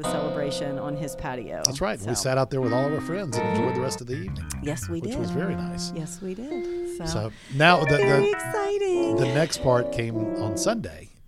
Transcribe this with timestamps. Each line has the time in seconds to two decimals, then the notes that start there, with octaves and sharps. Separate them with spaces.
0.04 C3 F3 B3 D#4
2.63 C3 D#4
3.33 G#2 F#3 A4 A#4
4.12 A2
4.27 C#2
4.40 D2
4.53 C2
4.65 B2
4.82 F#2
5.14 F3
6.51 F4
7.69 A#4 C#5 G5 C#6
7.86 D#5 A6 D7
8.02 E3 A3 B5
8.33 E4 E5 F#5 A#6
8.93 G#2 C3 C#4 E4 A4
9.55 E2 B3 C#4 D5
10.11 D#3 F3 F#3 D#4 E4